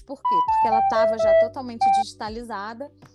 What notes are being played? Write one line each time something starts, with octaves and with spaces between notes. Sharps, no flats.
B5
A5
G5
E5
E5
G5